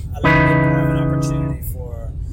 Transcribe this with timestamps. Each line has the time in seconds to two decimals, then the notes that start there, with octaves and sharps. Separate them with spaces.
0.24 C#3 E3 D#4 B4